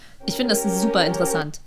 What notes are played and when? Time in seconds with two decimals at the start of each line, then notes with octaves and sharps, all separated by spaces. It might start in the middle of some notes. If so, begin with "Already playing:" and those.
0.24 C#4 G4 A#4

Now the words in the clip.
Ich finde das super interessant.